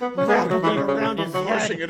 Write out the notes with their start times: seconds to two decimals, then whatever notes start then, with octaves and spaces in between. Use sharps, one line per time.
0.01 B3
0.18 C#4
0.29 G#3
0.35 B3
0.50 F#3
0.63 E3
0.76 C#3
0.88 C#3
1.01 C#3
1.18 E3
1.34 F#3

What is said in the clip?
rapidly around his head,